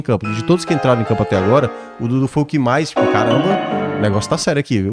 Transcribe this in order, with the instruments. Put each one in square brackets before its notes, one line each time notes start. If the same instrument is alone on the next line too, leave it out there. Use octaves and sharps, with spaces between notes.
[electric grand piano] E3 E6 D#7
G#4 C5 D#5 F5 G5
A4 F5 G#5
A#3 D4 F#4 G#4 A#4 C5
[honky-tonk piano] C4 C#4 D#4 F#4 B4 C#5
D#3 C#5 F#7
A#1 D#5 F#5
G2 D3
C6